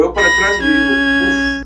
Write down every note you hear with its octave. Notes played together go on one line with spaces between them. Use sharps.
B5 A#6
C#4 G#6